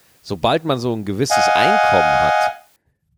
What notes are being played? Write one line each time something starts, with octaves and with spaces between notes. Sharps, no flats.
D#5 F5 F#5 G#5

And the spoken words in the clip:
sobald man so ein gewisses Einkommen hat